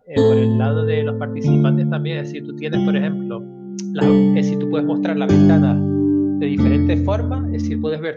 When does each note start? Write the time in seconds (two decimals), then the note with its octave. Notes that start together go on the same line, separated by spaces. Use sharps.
0.16 A2 A3 C4 A4
1.44 D3 A3 F4
2.73 C3 G3 F4
4.01 C3 G3 D4 A4
5.29 G2 D3 G3 D4 G4
6.58 F2 C3 A3 D4